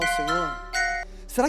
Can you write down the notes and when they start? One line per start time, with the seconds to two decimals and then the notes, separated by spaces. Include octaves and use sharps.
0.01 F5 C6 F#6 B6 D7
0.28 C6 E6 F6 A6
0.73 F5 F#5 F#6 A#6 C7 C#7